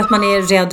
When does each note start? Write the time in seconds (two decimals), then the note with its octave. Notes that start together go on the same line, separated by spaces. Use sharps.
0.01 E6
0.08 D#6
0.14 C#6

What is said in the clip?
att man är rädd